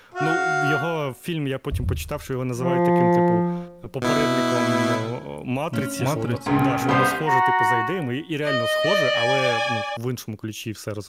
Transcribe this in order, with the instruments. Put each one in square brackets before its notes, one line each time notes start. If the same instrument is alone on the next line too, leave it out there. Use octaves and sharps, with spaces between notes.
[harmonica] F#4 F5
[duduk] F3
[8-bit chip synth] B2 E4
[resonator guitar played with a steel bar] C#4
[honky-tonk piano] C#2 C#3 [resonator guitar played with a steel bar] A#2
[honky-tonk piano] C2 G6 [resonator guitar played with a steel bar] B3 C5
[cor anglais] F#4 [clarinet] A#5
[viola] D#5
[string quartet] D5
[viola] G#5